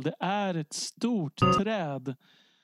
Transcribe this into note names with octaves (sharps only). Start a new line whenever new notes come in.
C3 F#3 D#6 F7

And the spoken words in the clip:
Det är ett stort träd